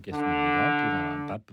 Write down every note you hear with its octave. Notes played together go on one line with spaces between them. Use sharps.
D3